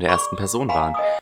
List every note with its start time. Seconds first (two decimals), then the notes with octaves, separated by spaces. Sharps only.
0.08 G#4 D5 B5 C#6
0.69 F5 G#5 A#5 B5
0.94 D#5 G#5 D#6